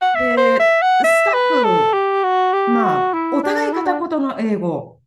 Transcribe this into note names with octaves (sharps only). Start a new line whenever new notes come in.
F#5
E5
C5
E5
F#5
E5
B4
A4
G4
F#4
G4
F#4
E4
D4
E4
D4